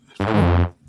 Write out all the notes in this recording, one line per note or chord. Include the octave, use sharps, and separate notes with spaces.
G2
A2
G#2
F2